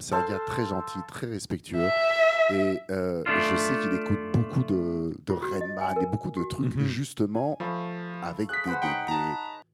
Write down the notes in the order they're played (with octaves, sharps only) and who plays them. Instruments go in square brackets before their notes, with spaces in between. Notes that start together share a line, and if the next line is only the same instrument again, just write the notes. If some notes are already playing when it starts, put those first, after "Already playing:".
[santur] A4 C5 F5
[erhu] E5
[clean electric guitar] A3 D4 F4
[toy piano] F4
F#4
D#5
G#5
A#4
F#4
[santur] G#5
[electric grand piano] F3 [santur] A3 F5 B5
[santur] G#4 G#5 [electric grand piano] F#6 B6
[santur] B4 C5 F#5
[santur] D#4 C#5 [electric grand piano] F#5 G5
[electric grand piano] A5 A#5